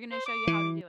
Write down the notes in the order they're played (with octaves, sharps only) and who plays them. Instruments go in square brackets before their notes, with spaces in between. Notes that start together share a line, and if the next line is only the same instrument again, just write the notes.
[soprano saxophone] C5
D6
[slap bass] E3